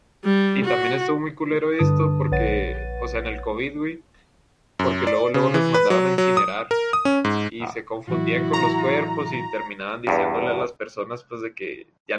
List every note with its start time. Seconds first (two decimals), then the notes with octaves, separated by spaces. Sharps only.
0.25 G3
0.64 F#4
1.79 G2 D3 B4 A5 D#6
2.31 A#1 B4 C#5 F#5 A6 D#7
4.79 F#2
5.07 D5
5.34 C#3
5.54 E3
5.74 B4
5.90 F#3
6.18 F#3
6.37 D#6
6.71 A#4
6.93 D#6
7.05 C#4
7.24 G#2
8.08 A2 E3 F#3 E4 F#4
8.53 A#5
10.07 E2 G2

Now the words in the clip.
Y también estuvo muy culero esto porque, o sea, en el COVID, güey, porque luego, luego los mandaban a incinerar y Ah. se confundían con los cuerpos y terminaban diciéndole a las personas, pues, de que ya